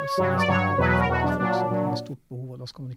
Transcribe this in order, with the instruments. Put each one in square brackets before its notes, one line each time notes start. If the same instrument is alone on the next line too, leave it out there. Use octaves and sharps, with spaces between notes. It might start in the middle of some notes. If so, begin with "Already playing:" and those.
Already playing: [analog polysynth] C#5
G2 F#3
D5
G2 F#3 C#5
E2 B2 F#3 B4
B4
A#4
E2 B2 F#3 F#4
D4
A#2 F#3 D4
A#2 F#3